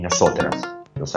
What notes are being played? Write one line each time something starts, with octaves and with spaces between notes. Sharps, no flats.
C#5
F4
C3 F#3 C4 F4
D#4
F4
C#3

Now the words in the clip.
nosotras, los